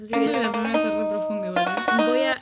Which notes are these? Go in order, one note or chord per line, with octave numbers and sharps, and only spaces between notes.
A#3
A#3
A#3
A#3
C#4
D#4
F4
F#4
F#4
F#4
D#4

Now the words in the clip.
Así Siento que que la primera se re profunda igual, ¿eh? voy a...